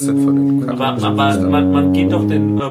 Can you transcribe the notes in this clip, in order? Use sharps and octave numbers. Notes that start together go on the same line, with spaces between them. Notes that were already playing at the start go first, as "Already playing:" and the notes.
Already playing: C#3
B2
G#2
F#2
G#2